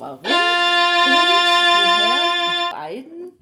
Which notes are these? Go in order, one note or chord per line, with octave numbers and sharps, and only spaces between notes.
F4 A6